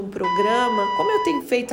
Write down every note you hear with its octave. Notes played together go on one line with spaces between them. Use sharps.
B5